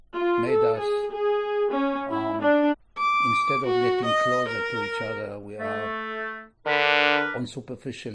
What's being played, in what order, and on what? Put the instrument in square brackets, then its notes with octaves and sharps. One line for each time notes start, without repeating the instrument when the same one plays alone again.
[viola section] F4
A4
G#4
G#4
C#4
E4
D4
[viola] D6
F#4
D#5
A#4
[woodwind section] A3
[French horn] D3 [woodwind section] D4 A#4 B4